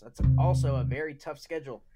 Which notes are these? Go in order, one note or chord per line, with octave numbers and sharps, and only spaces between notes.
D#2 C3